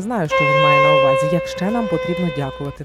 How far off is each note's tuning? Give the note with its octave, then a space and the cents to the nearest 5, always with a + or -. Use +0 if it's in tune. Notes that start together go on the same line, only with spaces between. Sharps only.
C5 +30
C5 -35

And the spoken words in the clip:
знаю, що він має на увазі. Як ще нам потрібно дякувати?